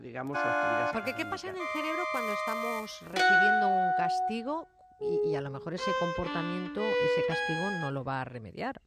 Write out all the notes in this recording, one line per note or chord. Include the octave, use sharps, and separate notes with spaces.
D4 F4 F#5 G#5
F5
D#5 C6 D6
F#4 F#5
G#4
C5
D4
B4
G#5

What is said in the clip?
digamos, su actividad. Porque ¿qué pasa en el cerebro cuando estamos recibiendo un castigo? Y, a lo mejor ese comportamiento, ese castigo no lo va a remediar.